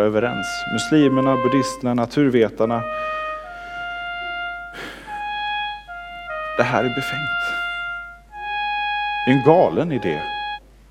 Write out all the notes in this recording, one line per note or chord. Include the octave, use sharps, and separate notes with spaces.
F5
C5
D#5
F5
G#5
F5
D#5
F5
G#5
G#5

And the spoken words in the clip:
överens. Muslimerna, buddhisterna, naturvetarna, det här är befängt. Det är en galen idé.